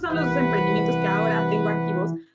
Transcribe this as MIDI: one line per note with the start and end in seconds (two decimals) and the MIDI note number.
0.12 2.11 36
0.12 2.13 52
0.12 2.11 71
0.12 2.11 78